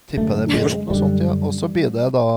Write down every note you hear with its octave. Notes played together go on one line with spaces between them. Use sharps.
F#2 D3 A3
G#3
F#2 D3 G3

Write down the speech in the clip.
tipper det blir nok noe sånt, ja. Og så blir det da